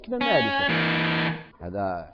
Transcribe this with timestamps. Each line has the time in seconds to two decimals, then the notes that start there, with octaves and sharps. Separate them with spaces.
0.21 C#4
0.69 E3 A#3